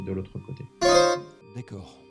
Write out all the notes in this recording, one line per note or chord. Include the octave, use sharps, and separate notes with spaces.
D#4 F4 C5 C#5 D#5